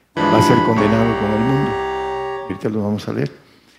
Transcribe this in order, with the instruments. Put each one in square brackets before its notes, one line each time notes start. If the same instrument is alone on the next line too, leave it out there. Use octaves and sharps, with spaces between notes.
[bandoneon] G2 D4 B5 [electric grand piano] E3 F3 G#3
[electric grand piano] C2 C#6 [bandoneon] G4 C#5 A#5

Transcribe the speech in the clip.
va a ser condenado con el mundo. Y ahorita lo vamos a leer.